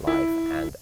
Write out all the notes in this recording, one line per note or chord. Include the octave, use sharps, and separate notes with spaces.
E4